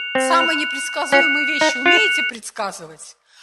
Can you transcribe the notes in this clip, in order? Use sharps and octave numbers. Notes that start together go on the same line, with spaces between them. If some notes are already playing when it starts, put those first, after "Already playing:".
Already playing: F#6 C#7 F7
C4
F#6 C#7 F7
C#4 F#6 C#7 F7
D#4
F4 F#6 C#7 F7